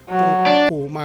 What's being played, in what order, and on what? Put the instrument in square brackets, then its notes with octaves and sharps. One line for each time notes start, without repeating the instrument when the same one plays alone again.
[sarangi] F#3
[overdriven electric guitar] D4